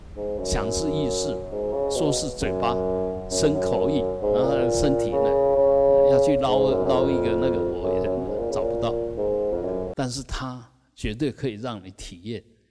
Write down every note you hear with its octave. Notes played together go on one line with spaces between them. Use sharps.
G#2
F#2
G#2
C#3
B2
F#2
F#2
F#2
G#2
A#2
C#3
C#3
G#2
F#2
F#2
F2
F#2
F#2
G#2
A#2
C#3
A#2
G#2
F2
F#2